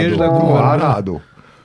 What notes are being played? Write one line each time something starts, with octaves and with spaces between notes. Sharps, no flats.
E3
D3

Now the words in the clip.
ești la Nu, guvernare. Aradu.